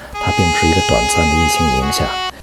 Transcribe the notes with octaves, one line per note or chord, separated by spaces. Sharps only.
G#4
F#4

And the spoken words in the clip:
它并不是一个短暂的疫情影响。